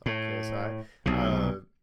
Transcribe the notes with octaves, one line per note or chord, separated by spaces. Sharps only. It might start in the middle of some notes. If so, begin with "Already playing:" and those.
A2
B1 C3